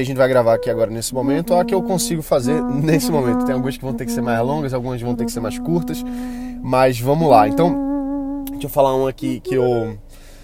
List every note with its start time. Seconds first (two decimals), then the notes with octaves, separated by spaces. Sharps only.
0.48 B4
1.10 B3
1.20 C#4
1.45 A#3
2.42 B3
2.90 C#4
3.01 B3
3.11 A#3
3.22 B3
3.88 A#3
4.04 A#3
5.06 B3
5.16 A#3
5.33 B3
7.19 B3
7.27 C#4
9.21 D#4
9.45 F#4
9.57 A#4
9.70 A#4